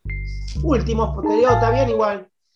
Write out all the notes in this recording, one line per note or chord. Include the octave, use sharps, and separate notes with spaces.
G1 C7
C2 D3
D#4 G#4 A5 A#5
G#1 A2 F5 G#5 A5 A6
C#5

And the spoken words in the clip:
Últimos, posteriores, está bien igual.